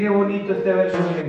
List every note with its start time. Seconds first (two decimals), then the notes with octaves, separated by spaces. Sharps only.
0.23 E6
0.45 A#4 F5
0.94 E3 F3 D#5 F#6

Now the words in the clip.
qué bonito este verso que me